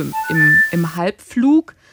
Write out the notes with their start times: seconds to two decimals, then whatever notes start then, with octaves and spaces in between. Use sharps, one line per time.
0.13 A5
0.24 F#6
0.34 A6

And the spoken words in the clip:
im, im, im Halbflug